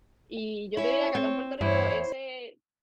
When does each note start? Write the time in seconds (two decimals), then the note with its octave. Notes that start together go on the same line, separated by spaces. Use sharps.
0.77 C#4 E4 C#5
1.15 C4
1.61 E2 G2 E4 C5 C#5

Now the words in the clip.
Y yo te diría que acá en Puerto Rico ese